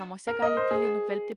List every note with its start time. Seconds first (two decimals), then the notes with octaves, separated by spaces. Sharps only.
0.27 A#4
0.42 D#5
0.57 C5
0.71 G#4